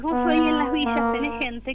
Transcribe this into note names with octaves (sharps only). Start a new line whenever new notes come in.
B3
A#3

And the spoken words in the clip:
vos ahí en las villas tenés gente